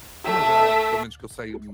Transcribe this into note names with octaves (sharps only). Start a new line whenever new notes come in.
A3 E5